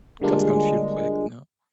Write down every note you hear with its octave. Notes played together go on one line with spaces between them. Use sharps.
D3 G3 G#3 A#3 D4 F4